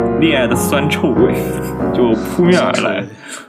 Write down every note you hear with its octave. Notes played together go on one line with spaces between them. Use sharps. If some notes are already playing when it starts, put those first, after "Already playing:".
Already playing: C2 A#2 F#3 A#3 F4
F#2 F3 G#3
C2 C3 D#3 F#3 C4
C2 A#2 F#3 C#4
A#2 F#3 C4